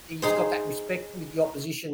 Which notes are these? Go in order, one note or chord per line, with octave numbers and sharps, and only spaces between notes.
D#4 G#4 C5